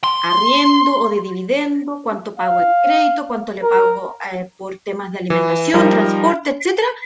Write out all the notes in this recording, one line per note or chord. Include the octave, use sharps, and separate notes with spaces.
C6
F5
A#4
E3
F3 G3 D#4 A#4